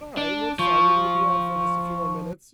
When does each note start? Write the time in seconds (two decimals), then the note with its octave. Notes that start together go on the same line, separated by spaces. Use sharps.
0.17 D4
0.59 F3 C#6